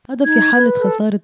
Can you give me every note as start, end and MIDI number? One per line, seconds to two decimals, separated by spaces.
0.24 0.50 63
0.24 0.62 92
0.55 0.91 71
0.79 0.97 69